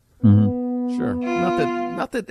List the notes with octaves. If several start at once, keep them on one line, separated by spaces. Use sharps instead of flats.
B3
F4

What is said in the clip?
Mm-hmm. Sure. Not that. Not that.